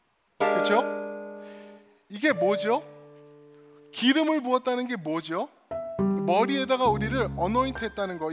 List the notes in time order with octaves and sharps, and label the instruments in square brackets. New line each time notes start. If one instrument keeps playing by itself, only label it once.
[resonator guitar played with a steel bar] G#3 D4 G4 A#4 F5 A5
[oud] D3 D5
[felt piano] E5
G3
C#2
G6